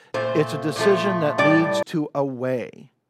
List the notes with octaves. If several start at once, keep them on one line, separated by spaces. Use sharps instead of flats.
A#2 A3 C5
A#2 F3 A3
A2 G3 D5